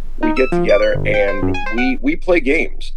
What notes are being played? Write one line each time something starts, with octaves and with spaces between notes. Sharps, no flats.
D#4
E6
F3
D6
F#6
G1
G5
C5
F#2
G#5
C5
F#5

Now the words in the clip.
we get together and we we play games.